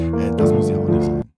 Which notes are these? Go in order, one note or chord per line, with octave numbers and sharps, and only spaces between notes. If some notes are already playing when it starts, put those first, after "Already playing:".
Already playing: E2 E3
A#3
G2 D3 F3 A3
D2 D3 F3